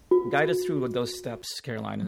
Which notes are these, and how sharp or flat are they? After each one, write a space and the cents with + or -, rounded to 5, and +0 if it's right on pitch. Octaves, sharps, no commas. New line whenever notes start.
F#4 -35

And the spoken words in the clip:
guide us through what those steps, Caroline.